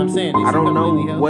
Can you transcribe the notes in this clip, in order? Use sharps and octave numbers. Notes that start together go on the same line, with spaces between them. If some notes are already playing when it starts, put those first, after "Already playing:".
Already playing: D#3 F#3
F#3
G#2 C6
D#3
C6
G#2
D#3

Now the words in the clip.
I'm saying, is I don't know completely healthy?